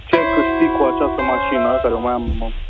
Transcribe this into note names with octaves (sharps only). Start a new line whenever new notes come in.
E4 C5 C#5
F#4
C#4 C5
E5
B3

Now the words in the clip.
ce câștig cu această mașină, care o mai am